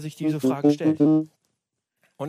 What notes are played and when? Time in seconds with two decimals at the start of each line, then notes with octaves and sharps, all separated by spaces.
0.23 D#3
0.43 C3
0.64 D3
0.84 D#3
1.00 D3
1.05 D#3